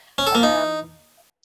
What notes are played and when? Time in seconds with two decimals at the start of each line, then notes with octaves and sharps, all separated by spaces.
0.18 C#4
0.27 A4
0.35 A#3
0.43 D#4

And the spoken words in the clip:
Um,